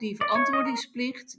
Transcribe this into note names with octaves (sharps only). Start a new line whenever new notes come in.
D5
C#5
D#5
A#4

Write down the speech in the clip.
die verantwoordingsplicht,